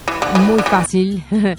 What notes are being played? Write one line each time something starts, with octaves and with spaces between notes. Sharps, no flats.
E3
D3
E3
D3
E3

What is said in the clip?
muy fácil